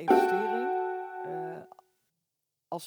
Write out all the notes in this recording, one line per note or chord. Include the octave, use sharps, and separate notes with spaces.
F#4 A4 G5